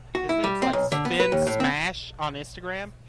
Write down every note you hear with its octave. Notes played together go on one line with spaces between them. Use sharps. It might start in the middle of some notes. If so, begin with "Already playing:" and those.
F#4
E4
G3
C4
B1
D3
B3
B4
D#2
A2
C4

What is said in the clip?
His name's like Finn Smash on Instagram.